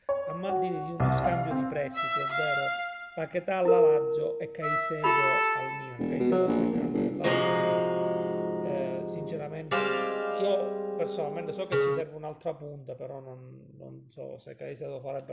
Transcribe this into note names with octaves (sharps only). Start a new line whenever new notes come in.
C#5
F#4
C2
F5
C4
E5
F5
E4 A#4
E5
F4 G4 A4 B5
E1
B2
F#3
A#1
E1
G1
G#2 C3 F3 G#3 D#4 F#4
G3 G#3 C4 F5
C#3